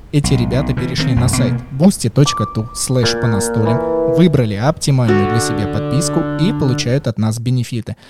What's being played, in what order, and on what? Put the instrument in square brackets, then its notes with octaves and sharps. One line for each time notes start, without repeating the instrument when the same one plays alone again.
[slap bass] B1
B1
B2 E3
D#3 G3 C4
A1 F#2 B2
B2 A#3 B3
[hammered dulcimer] D6
A#2
E3
[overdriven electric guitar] D3 [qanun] F#4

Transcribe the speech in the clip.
Эти ребята перешли на сайт boosty.tu слэш по настолям, выбрали оптимальную для себя подписку и получают от нас бенефиты.